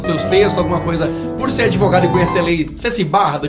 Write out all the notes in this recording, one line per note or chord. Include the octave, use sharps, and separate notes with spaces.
F#2 D#5
E5
G1
F#5
D#3 A5
G1
E3
E4
B3
A2
C3
C2
G5
E3 A5
B5
C2
C6